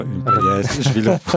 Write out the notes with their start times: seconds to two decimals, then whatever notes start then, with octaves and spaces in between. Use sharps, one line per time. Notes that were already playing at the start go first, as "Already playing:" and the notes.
Already playing: C3
0.28 E6
0.40 D#6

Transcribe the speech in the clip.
un paese de svilup